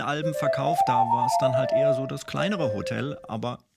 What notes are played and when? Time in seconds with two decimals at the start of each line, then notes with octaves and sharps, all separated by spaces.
0.22 C5
0.33 D5
0.44 E5
0.65 F5
0.77 G5
0.87 A5
0.98 G5
1.09 A#5
1.20 A5
1.31 F5
1.41 E5
1.52 E5
1.61 D5
1.71 E5
2.38 D5
2.59 C5